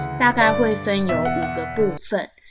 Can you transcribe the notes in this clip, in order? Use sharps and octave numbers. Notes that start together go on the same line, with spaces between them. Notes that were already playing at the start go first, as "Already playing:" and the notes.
Already playing: D2 C#3 E3 F#5
G2 D3 D5
E2 B2 E5
F#5
F#5
D3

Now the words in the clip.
大概会分有五个部分。